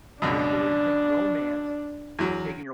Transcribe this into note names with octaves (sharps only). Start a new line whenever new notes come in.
C#2 F#2 B2 D4
E2 F#3